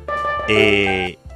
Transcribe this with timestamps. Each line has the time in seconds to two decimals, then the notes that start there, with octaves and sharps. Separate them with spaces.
0.08 D5
0.25 D5
0.40 D5
0.56 G4 E5
0.87 G5